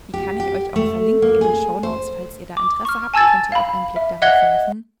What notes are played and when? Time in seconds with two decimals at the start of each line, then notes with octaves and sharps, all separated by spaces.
0.14 G4
0.40 G4
0.76 A3
1.22 A#3
1.41 G#4
1.83 C5
2.57 D6
2.85 C#6 F6
3.14 G#5 A5 E6 G#6 A6
3.52 F5 B5
3.96 E5
4.22 D#5 E5 F#5 F#6 G#6 G7